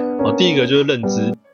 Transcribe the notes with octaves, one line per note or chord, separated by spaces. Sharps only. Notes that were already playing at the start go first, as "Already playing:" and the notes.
Already playing: B3 D4
A#3 C#4
G3 B3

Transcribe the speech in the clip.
哦，第一个就是认知